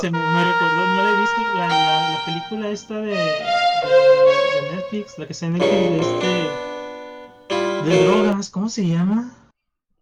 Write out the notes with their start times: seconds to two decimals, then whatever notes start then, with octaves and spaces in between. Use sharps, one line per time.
0.14 A#4
1.69 G5
3.12 D#5
3.45 F5
3.86 C5
4.26 C#5
5.60 C#2 G2 C#3 D#4 C#6
5.99 A#1 C4
6.21 B3 D4
7.50 G3 E4 F4
7.90 F#3 A3 D#4 A#4 F5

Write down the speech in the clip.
sé, me, me recordó, no la he visto, la, la, la película esta de, de, de Netflix, la que está en Netflix de este, de drogas, ¿cómo se llama?